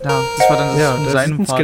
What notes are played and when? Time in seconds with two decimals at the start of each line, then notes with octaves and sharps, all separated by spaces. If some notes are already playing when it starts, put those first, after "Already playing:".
Already playing: C5
0.09 A#4
0.40 C5 D#5 F#5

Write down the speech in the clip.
seinem. Ja, das war dann das ja, von da seinem sieht ein Vater.